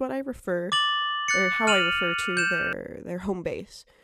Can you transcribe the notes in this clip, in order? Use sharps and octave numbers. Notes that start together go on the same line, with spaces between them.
D6 A6 F#7
F#6 A6 C#7
F6 D#7 F7 F#7
G6 E7